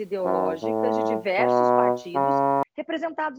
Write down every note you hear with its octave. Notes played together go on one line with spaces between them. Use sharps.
F#2
A2
B2
C#3